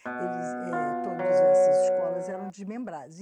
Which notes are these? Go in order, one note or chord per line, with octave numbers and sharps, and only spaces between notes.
B2
F4
F#3